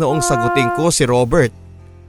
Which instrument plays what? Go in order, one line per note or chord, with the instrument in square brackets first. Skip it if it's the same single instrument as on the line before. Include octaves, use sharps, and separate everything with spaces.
[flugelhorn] F4